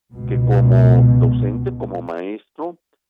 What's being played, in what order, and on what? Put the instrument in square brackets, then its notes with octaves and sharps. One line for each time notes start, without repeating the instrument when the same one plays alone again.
[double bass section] C#2 B2